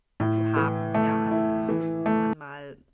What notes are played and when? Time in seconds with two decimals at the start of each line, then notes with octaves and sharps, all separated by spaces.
0.20 A2
0.57 E3
0.94 A3
1.31 E4
1.69 E3
2.06 A3